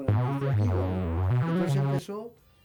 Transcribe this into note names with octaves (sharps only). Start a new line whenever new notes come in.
G#2
B2
C#3
C#3
G#2
F#2
E2
F#2
B2
E3
F#3
C#3